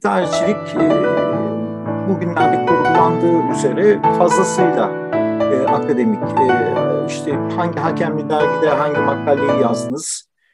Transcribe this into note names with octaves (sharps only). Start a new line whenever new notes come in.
E3 D4 D5
E5
D5
D3 F#3 B3 E4 E5
D5
B4
D5
A2 E3 A3
A2 E3 D4
B2 A3 D4 F#4 F#5
B4 B5
F#5
B2 F#3 B3 E4 A4 A5
D3 A3 E4
E3 A3 E4 A4 A5
B4 B5
E3 D4 F#4 F#5
A2 A3 D4 E4 E5
D5
B2 B3 D4 A4 A5
A2 E3 D4
A5
F#4 F#5
D3 B3 E4 D5
A2 E3 A3 E4
D3 A3 D4
E3 D4 B4
D5
A2 E3 B3 E4 B4
B4
B2 A3 E4 D5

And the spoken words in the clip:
tarihçilik e, bugünlerde kurgulandığı üzere fazlasıyla e, akademik. E, işte hangi hakemli dergide hangi makaleyi yazdınız,